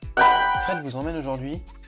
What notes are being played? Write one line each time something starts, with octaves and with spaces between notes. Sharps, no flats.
F#5 G5 B5